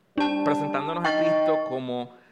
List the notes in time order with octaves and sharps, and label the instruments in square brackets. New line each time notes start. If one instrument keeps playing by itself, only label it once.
[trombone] G3 [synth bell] D4 A5
[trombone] D#4 [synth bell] G5 C#6 A6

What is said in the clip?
Presentándonos a Cristo como